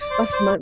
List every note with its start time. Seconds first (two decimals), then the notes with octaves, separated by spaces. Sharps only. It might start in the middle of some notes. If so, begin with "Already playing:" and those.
Already playing: D5
0.11 C5
0.34 C5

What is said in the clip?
was man